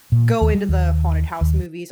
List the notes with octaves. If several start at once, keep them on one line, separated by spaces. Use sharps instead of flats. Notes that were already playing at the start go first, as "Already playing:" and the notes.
A#2
D#2
G3
D#2
D#2